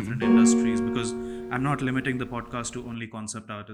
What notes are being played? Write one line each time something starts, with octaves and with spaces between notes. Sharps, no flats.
A#3 F#4 A#4 C#5